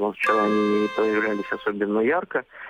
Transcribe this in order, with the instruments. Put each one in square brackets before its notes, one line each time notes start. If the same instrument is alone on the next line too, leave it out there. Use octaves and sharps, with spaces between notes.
[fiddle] C5 [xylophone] D6 G#6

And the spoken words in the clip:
Нас вчера они проявлялись особенно ярко